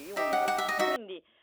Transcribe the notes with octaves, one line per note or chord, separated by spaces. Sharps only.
D#4 G4 D#5 E5
F#5
F#5
E5
D#5
D#4 F#4 E5